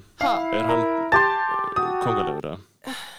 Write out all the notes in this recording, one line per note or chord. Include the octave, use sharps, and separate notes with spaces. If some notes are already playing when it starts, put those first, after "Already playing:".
E4 F5
A#4
G4 A5 C6 A6
F#4 D#6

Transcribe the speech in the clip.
Ha, Er hann uh, kongalegur, eða?